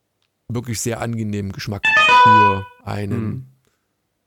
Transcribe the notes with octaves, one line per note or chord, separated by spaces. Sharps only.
A5
D#5
B4